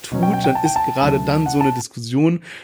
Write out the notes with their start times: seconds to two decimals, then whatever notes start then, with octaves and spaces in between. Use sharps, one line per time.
0.12 B2 F#3 C#4
0.23 G5
0.33 G5
0.44 G5
0.55 A5
0.65 G5
0.76 A5
1.01 D2 C#3 F#3
1.46 F#5
1.61 A5